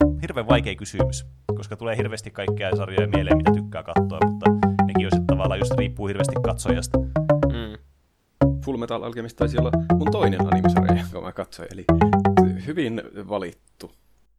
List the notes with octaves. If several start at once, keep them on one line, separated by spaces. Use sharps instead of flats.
D2 D3
C#2 C#3
C2 C3
G#2
G#2
G#2
G#2
G#2
D2 D3
D#2 D#3
G#2 G#3
G2 G3
G#2 G#3
G#2 G#3
G2 G3
G2 G3
F#2 F#3
F2 F3
C#2 C#3
C2 C3
B1 B2
C3
B1 B2
C#3
C3
B2
A#1 A#2
B1 B2
C2 C3
D#3
D3
C#2 C#3
C#2 C#3
D2 D3
D#2 D#3
E2 E3
F2 F3
G#2 G#3
G2 G3
G2 G3
F#2 F#3
F2 F3
F#2 F#3
F2 F3
E2 E3
G#2 G#3
G2 G3
G2 G3
F#2 F#3